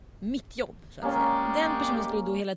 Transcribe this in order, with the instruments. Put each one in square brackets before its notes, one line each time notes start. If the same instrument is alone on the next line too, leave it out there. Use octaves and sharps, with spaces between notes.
[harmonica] G#3 G4 D5 [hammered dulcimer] A#3 C#4